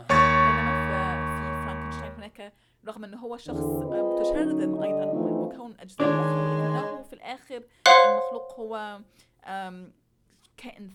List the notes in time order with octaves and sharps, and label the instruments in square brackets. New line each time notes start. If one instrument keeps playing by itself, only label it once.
[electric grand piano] D#2 C#5 C#6 A6
[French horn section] E2 D3 C4
C4 F4 G#4 B4 D#5
D3 F#3 C#4 D#4
D3 G3 D4 D#5
E3 F3 A3 C4 D4 D#4
[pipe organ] D#3 [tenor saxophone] G#3 [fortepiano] D4 [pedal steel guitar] C#5 D6
[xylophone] C5 C#5 F5 F#5 C6 F#6